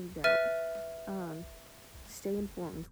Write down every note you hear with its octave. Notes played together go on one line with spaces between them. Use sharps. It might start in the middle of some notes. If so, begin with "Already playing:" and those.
B4 E5 F6 A6 D#7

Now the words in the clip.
read out, um, stay informed.